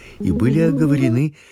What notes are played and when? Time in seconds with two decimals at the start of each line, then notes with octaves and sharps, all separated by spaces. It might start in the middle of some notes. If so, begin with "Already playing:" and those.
0.20 G#3
0.36 B3
0.44 A3
0.51 G#3
0.59 A3
0.68 C#4
0.77 B3
0.85 C#4
1.00 E4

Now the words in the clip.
и были оговорены